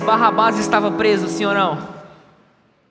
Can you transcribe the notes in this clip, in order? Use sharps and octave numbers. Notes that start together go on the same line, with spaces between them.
E3 G#3 C#4 E4 C#5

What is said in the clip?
Barrabás estava preso, sim ou não?